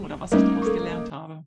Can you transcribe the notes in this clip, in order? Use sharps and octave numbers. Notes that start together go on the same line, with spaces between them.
G3 A3 A#3 C#4 D#4
A4 C#6